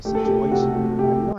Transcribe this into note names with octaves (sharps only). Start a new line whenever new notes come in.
A3 G4
A4
G4
C3
C3 F#4
A3
C3 G4